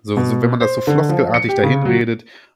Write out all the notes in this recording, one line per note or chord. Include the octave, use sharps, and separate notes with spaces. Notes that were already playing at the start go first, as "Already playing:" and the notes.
B2
C5
D3
F3
C#7
G4
C#3
F#3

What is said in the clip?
So, so, wenn man das so floskelartig dahin redet,